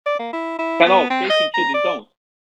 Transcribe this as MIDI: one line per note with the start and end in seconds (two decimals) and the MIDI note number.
0.06 0.18 74
0.19 0.29 58
0.33 0.55 64
0.59 0.82 64
0.85 1.10 59
1.10 1.23 60
1.30 1.45 75
1.54 1.71 82
1.74 1.94 74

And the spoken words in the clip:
Carol, fez sentido então?